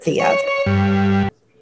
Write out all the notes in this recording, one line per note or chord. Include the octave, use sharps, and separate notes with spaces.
C#5
C#5
G2